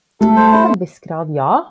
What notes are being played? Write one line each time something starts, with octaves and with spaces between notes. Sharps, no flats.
A3 A4
C5
E4